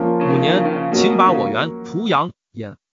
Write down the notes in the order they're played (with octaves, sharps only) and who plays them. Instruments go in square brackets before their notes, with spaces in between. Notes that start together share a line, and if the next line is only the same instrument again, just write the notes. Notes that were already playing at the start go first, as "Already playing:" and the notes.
Already playing: [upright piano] F3 A#3 C#4 F4
[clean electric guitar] C#3
D#3
C#3
D#3
C#3
D#3
C#3
[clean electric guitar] B2 [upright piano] F#3 A#3 C#4 F#4
[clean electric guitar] B2
C#3